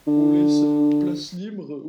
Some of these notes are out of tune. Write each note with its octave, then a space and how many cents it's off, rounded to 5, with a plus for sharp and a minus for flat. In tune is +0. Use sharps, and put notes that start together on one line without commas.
D3 +10